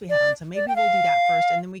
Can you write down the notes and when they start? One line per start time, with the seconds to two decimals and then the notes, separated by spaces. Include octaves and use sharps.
0.10 D5
0.55 D5
0.68 G5
0.76 F5